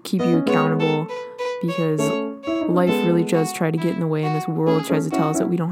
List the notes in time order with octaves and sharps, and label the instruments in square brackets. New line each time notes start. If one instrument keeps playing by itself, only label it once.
[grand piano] B3 [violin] D#5
[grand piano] C#4
[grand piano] G#3 B3 [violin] C#5
[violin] A4
B4
B4
C#5
[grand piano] A3 C#4 [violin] C#5
[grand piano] E4 [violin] C#5
[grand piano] D#4
C#4
[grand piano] G#3 B3 [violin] A4
[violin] F#4
E4
F#4
[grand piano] A3 C#4 [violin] G#4
[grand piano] A3 C#4
[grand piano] C#4 E4 [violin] F#4
[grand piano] C#4 E4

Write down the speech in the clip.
keep you accountable because life really does try to get in the way and this world tries to tell us that we don't